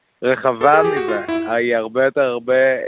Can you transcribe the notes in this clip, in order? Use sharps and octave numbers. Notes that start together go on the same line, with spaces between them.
A4
G#4
G4
F#4
F4
E4